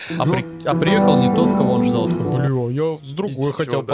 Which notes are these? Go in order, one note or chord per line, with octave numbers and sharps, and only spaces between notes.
E3
E3
G3
B3
B3
A3
G3
A3
B3
F3
E3
D3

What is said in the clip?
А, Ну. при- а приехал не тот, кого он ждал. Такой, бля, я с другой хотел да.